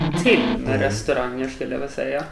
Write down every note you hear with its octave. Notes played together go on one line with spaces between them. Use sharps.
D3 E3
D#3 F3
A3 B3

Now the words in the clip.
till med Mm. restauranger skulle jag vilja säga.